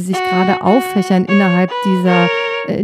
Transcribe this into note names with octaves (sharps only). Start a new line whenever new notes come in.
F#4
F#4
C#5
B4
A#4 C#5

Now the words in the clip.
sich gerade auffächern innerhalb dieser, äh,